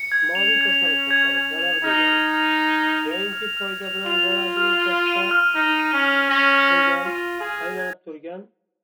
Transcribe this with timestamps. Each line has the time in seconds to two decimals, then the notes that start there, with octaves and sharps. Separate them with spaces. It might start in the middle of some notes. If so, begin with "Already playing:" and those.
Already playing: C#7
0.12 G#6
0.35 C#4 F7
0.61 G#6
0.85 G#6
1.11 G#6
1.35 G#6
1.59 F7
1.84 D#4 F6
2.08 F6
2.34 F6
2.58 A#6
2.84 F6
3.08 F7
3.33 F6
3.57 F6
3.82 F7
4.06 F4 F7
4.32 F7
4.57 F6
4.82 F6
5.06 D#7
5.31 F6
5.55 D#4 F6
5.80 D#7
5.93 C#4
6.04 F6
6.29 C#4 A#6
6.55 F6
6.79 F6
7.03 F4 F6
7.28 A#6
7.40 G#4
7.53 F6
7.78 G#6